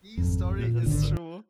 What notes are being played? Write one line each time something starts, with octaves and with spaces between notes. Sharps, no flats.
G#1 F2
A#2
G#1 D3